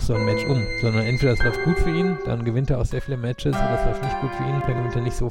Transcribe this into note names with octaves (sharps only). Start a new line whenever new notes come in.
A2 B4 C7
F#4 G4 G6
C#5
G3 G4 E5 F5
F4 G5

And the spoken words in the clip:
so ein Match um, sondern entweder es läuft gut für ihn, dann gewinnt er auch sehr viele Matches oder es läuft nicht gut für ihn, dann gewinnt er nicht so